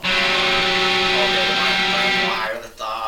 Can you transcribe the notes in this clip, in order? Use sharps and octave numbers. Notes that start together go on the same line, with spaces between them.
F#3 G3